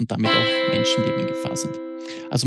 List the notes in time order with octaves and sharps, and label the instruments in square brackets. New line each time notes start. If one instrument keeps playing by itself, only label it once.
[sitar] C4 E4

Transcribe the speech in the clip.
und damit auch Menschenleben in Gefahr sind. Also